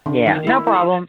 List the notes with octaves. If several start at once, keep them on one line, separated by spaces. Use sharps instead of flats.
D3
D#3
E4
E4